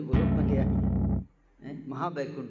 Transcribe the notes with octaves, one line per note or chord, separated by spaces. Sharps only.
C2 F#2 A3